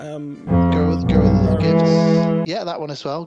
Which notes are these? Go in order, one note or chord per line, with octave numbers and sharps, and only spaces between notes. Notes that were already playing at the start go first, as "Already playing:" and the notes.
F2
B1 G2
E3 G#3